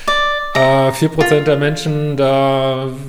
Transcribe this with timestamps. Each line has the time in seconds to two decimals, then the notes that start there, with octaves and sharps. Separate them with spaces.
0.08 D5
0.55 A#5
1.21 F4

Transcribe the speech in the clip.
äh, 4% der Menschen, da